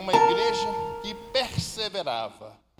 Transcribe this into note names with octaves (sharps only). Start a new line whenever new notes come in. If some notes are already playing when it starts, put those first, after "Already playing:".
A#4 A5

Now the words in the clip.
uma igreja que perseverava,